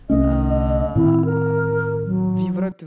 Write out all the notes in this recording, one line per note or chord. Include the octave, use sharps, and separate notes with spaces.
C2 A3 C#4 D#5
A2 D#3 C4 E4
A#4
F#3